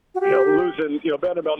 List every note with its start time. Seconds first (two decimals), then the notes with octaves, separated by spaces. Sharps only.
0.15 F#4
0.20 G4